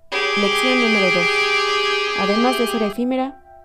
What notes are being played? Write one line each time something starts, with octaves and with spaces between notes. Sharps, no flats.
G4 G#4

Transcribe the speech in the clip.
Lección número 2. Además de ser efímera,